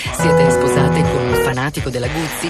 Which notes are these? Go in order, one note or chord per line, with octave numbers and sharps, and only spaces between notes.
E2 B4
B2
E2
B2
A#4